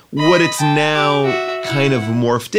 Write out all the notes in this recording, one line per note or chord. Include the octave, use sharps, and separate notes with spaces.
D#5 B5
G5 A5
G4 D6
F#4 E5
E4 F#5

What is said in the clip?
what it's now kind of morphed